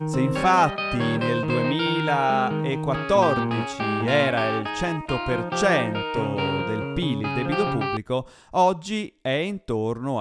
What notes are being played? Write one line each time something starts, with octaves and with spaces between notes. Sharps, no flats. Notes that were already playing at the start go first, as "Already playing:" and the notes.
Already playing: D#3
C4
G3 C#5
G3 D#5
G3 D#5
D#3 C#5
D#3 C5
D#3
C5
D#4
A#4
D#3
D#4
G#3
D#3
D#3
C#4 G#4
A#2
G4
A#2
G#4
C#4
G#3 G4
A#2
F4
C#4
G4
C#4
D#4 G#4
D#4
D#4 F4
F3
F3 G4
D#4
D#4 A#4
C#3
C#3 A#4
F3
C#3
C#3
C#3 G#4
F3
G4
C#3
G4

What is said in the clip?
Se infatti nel 2014 era il 100% del PIL il debito pubblico, oggi è intorno